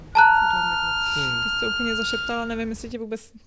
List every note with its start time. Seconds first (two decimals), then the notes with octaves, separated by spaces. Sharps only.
0.15 A5 A#5 F6 F#6